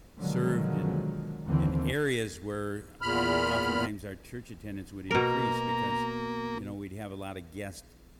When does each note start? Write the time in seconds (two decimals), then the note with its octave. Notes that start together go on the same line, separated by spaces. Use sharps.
0.19 B2 D3 D#3 F3 F#3 G#3
1.46 D#2 D3 E3 C4
3.02 E2 A#2 B5 F6
5.11 B2 A#3 A#4 A#5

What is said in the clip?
served in, in areas where uh, oftentimes our church attendance would increase because, you know, we'd have a lot of guest